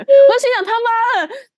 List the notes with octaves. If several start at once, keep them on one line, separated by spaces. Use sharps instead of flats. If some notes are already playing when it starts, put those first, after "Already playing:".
C#5